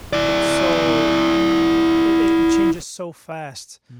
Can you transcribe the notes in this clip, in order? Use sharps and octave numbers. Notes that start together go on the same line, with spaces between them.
E4 D5